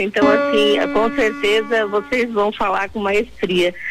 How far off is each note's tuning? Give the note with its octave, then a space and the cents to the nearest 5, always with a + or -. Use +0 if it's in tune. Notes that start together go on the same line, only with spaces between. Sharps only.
C#4 +45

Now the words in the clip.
Então, assim, com certeza vocês vão falar com maestria.